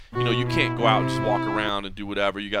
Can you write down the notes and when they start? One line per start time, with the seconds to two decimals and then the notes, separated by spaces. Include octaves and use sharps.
0.14 B2 F#4
0.47 E4
0.80 C3 E4